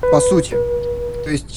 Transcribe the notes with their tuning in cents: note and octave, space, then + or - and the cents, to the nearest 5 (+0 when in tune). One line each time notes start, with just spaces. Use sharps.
B4 +10
B4 -45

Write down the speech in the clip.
по сути. То есть,